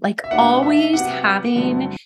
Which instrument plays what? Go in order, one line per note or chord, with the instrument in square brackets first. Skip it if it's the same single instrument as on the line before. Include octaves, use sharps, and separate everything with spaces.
[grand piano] E5
[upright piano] B2 A3 D4 [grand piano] F#5
[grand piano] E5
[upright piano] C3 F#3 B3 [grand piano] F#5
[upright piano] G2 D3 F#3 A3 C4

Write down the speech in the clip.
Like always having